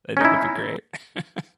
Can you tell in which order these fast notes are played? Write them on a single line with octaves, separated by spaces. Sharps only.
C#4 D#4 E4